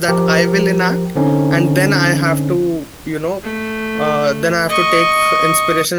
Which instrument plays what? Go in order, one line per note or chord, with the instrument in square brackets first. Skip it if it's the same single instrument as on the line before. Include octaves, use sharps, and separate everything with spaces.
[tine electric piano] F3 G4 A#4
D3 C4 C#4 D#4
[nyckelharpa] A3
D#5 C#6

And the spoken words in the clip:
that i will enact and then i have to you know uh, then I have to take inspiration